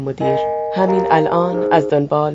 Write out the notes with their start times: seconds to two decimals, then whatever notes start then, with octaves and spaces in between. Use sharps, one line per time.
0.20 A#4 D#5 G#5
0.87 G4 A#4 F5 A#5
1.52 D#4 G#4 C5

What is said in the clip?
مدیر. همین الان از دنبال